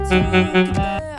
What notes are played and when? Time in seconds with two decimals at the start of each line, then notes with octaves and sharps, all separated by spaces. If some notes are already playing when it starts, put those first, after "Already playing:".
Already playing: G4
0.11 F#3
0.33 F#3
0.54 F#3
0.75 G3 G4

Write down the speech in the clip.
took it there,